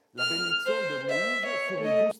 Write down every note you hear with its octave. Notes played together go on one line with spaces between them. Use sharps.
F6
C5
E5
C#5
A3 D#5